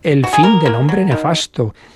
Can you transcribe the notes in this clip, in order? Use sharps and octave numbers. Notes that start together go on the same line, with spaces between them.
F#4
G#4
A#3 A#4
A#3
F#3
D#3